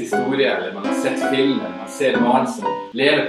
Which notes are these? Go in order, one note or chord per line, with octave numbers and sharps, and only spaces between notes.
G#3 F#5
C4 C#4 E4
E5 F#5
A#3 B3 F#6
B4 A#5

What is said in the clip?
historier eller man har sett filmer, man ser barn som lever